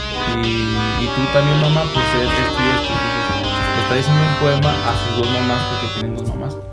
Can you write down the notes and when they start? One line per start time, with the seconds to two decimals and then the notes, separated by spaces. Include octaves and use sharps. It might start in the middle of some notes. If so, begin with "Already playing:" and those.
Already playing: G#3
0.14 B3
0.44 G3
0.74 B3
1.04 C#4
1.64 E3
1.94 F3 D#4
2.23 F#3 D#4
2.54 F3 D4
2.71 F#3
2.84 G3 C#4
3.44 G#3 C4
3.74 A3
4.03 C4
4.63 A3 B3
5.24 F#3 B3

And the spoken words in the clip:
Y, y tú también, mamá, por ser esto y esto. Entonces, le está diciendo un poema a sus dos mamás porque tienen dos mamás.